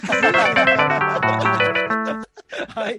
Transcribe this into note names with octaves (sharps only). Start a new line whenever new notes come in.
C4 B4 D5
A4 C5
F#3 C5 E5
D5 F#5
C4 D5 F#5
C5 E5
D3 B4 D5
F#4
F#3 G4
A2 F#4
F#3 G4
B4 D5
E4
B4 D5
A3